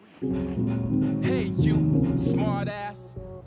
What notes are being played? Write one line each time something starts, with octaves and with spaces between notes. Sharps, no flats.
F2 C#3 F#3 C#4 G#4
A#2 G#3 C4 F4
D#3 G#3 C4 D#4
G#2 F#3 C4 F#4
F1 D#2 D#3
C#2 C3 F3 A#3 C#4
C3 F3 A#3 C#4